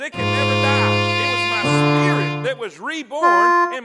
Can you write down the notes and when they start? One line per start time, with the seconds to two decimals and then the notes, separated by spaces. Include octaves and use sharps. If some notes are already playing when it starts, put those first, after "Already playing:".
0.15 G#2 F4
1.64 D3
3.22 F4